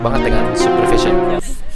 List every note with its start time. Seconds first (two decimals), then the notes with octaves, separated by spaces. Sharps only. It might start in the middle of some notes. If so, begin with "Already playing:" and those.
Already playing: A#2
0.15 D#4 F#4
0.38 F3
0.53 F4
0.60 C4 F#4
0.76 F4
0.83 C3
0.90 D#4
1.05 F#3 F4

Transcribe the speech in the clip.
banget dengan supervision. Yes.